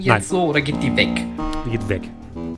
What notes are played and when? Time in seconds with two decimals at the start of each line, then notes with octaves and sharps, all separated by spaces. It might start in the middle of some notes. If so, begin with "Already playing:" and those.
0.30 D#3
0.71 A#1
1.38 D#3
1.68 D#1
2.35 E2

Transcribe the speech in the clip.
jetzt Nein. so oder geht die weg? Die geht weg.